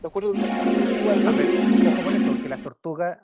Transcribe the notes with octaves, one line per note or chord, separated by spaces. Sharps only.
G#3 A#3 C4 C#4 F4 F#4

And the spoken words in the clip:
Las cuatro, las cuatro tortugas Ah, león. pero ojo con eso, porque las tortugas,